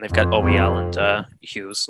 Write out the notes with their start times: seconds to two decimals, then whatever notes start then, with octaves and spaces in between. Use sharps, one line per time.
0.10 F2
0.39 F2